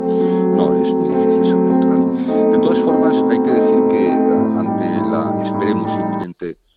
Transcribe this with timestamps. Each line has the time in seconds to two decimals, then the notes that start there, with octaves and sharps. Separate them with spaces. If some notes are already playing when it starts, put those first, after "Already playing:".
Already playing: F#3 A3 C4
0.20 F#3
0.50 A3 C4
0.80 F#3
1.09 A3 C4
1.39 F#3
1.69 A3 C4
1.98 B2
2.28 A3 C4 D#4
2.58 B2
2.88 A3 C4 D#4
3.17 B2
3.47 A3 C4 D#4
3.77 B2
4.06 A3 C4 D#4
4.36 A2
4.65 G3 D#4
4.96 A2
5.25 G3 D#4
5.54 A2
5.85 G3 D#4